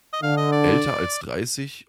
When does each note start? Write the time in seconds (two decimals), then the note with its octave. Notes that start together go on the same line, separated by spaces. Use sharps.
0.13 D#5
0.22 D3 F5
0.37 D#5
0.52 D5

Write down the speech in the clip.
älter als 30